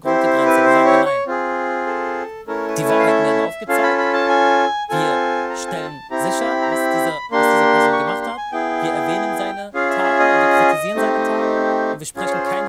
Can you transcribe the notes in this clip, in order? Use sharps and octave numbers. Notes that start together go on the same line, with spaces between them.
C4 E4 G4 C5
C5
B4
C5
C#5
C#5
C4 F4 G#4
A4
A3 C#4 E4 A4 A#4
B4
B4
F5
E5
C#4 F4 A4 F5
B5
B5
A5
G#5
C4 F4 A4 G#5
A#5
A5
G#5
A5
C4 E4 G4 A#5
B5
A#5
B5
A#3 D4 G4 C6
C#6
C6
C6
G#5
B3 E4 G#4 G5
C#4 F4 G#4 F5
E5
E5
D#5
A3 C4 D#4 G4
C#4 F4 G#4
C#5
C5
C#5